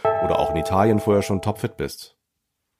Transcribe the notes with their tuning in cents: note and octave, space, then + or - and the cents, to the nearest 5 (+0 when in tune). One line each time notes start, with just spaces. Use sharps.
A4 +0 E5 -10 G5 +45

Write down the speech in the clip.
oder auch in Italien vorher schon topfit bist?